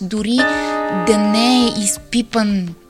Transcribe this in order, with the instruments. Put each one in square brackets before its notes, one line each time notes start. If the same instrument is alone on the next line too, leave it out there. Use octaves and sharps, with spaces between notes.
[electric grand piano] D4 D#5 A6 [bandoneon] D#4 G#4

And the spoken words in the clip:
дори да не е изпипан